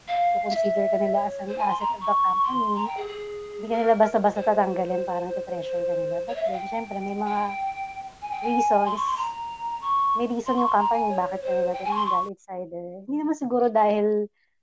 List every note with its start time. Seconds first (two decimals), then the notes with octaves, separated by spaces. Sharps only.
0.08 F5
0.50 E5
1.16 C#5
1.48 C5
1.58 G#5
1.69 C6
1.80 A#5
2.01 C#6
2.43 C6
2.75 A#5
2.87 G5
2.97 G#4
3.08 G#4
3.72 A#4
4.36 C5
5.64 C5
6.28 C#5
6.36 E5
6.45 F5
6.53 G5
7.25 G5
8.22 G#5
8.31 G5
8.43 G#5
8.85 C6
8.96 C#6
9.06 C6
9.17 A#5
9.81 C#6
10.46 C6
10.57 C#6
10.66 C6
10.78 A#5
10.93 G#5
11.09 C#5
11.42 C5
11.73 G5
11.85 G#5
11.91 C#6
11.95 C6
12.06 C#6